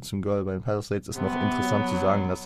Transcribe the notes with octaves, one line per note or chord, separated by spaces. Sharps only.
C3 B3
F#3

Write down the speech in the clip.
zum Girl bei den Palisades ist noch interessant zu sagen, dass